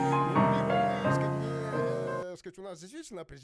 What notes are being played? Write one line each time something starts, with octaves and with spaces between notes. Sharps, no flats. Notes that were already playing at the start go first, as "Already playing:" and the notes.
Already playing: C#3 F3 A#3 C#4 G5 A#5
G#5 C6
F2 C3 D#3 G3 A#5 C#6
C#5 F5
F2 C#3 F3 C5 D#5
C3 D#3 A#3 C5
C5